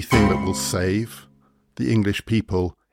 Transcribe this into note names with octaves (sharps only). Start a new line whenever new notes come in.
C#2 C#3 C4 B5 C6 C#7